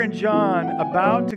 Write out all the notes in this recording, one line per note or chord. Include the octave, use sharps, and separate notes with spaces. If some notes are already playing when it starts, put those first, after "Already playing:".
Already playing: A#2 F#3 A3
E3 A3 C4
F#5
G5
G#5
D5
A#2 F#3 B3 C#5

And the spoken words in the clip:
and John about to